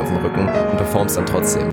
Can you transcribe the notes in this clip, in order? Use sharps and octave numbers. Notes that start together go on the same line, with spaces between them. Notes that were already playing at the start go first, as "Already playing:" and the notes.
Already playing: E1 D#2 C#3 F#3 G#5
F#3
D#2
E5
G#3 D#5
F#2
D#3
G#1
G#3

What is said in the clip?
auf dem Rücken und performst dann trotzdem.